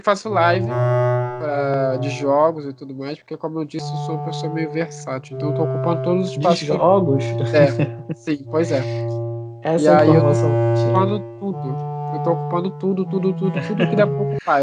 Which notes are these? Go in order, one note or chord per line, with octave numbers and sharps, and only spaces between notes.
A#2
A#2
B2
C#3
B2
D3
C3
A#2
A#2
A#2
D3
E3
E3
C#3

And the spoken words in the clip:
faço live de jogos e tudo mais, porque, como eu disse, eu sou uma pessoa meio versátil. Então, eu tô ocupando todos os espaços. De jogos? É, sim, pois é. Essa e aí, informação eu tô ocupando tudo. Eu tô ocupando tudo, tudo, tudo, tudo que dá pra ocupar.